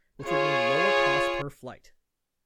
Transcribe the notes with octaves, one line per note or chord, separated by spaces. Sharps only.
F4 G#4 C#5